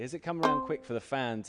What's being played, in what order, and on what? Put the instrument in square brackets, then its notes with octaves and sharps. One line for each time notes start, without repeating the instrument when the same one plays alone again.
[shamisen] C4 C5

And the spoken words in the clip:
Has it come around quick for the fans?